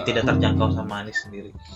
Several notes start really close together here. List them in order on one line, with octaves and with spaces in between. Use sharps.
C3 D#3 F#2